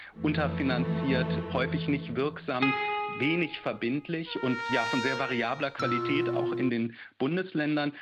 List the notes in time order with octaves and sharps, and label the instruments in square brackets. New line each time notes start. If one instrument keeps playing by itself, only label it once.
[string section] F2 E3 A3
[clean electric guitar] G#4
[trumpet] A#4
[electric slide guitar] B2 [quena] F4 [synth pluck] E6